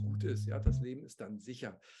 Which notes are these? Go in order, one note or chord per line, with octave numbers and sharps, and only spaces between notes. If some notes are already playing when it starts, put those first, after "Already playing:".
Already playing: G#2
C3